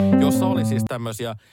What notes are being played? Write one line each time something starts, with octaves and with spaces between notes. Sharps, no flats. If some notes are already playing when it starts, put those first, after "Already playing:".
Already playing: G2
C4
A2
A2